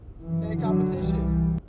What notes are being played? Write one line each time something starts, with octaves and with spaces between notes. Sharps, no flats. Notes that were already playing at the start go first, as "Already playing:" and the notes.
F#2 E3
D3 F#3
C2 B2 E3 G3